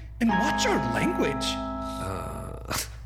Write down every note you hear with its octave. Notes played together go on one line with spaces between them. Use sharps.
G#3 C4 D#5 E5 G#5 A#5 G#6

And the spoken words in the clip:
And what's your language? Uh,